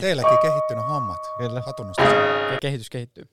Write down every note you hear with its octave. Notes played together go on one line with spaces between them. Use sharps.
D#5 C#6
G#1 C#3